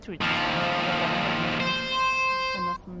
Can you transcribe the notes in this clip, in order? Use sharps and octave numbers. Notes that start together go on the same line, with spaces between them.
D#2 F3
C5